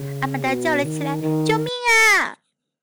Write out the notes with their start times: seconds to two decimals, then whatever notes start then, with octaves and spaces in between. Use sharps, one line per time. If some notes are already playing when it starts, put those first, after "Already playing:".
Already playing: C#3
0.45 B2
0.83 D#3
1.22 D#3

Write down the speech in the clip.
阿曼达叫了起来：“救命啊！”